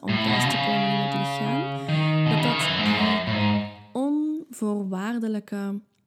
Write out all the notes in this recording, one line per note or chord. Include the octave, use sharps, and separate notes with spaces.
A2
B2
C#3
D#3
B2
C#3
D#3
E3
F#2
G#2
F#2
A2
G#2